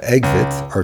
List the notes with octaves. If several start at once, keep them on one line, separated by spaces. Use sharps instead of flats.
C#2